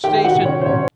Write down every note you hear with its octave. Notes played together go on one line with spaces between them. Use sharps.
D#3 G4 G5
F#4 F#5
C3
C#4 C#5
C5
C3 C#4 C#5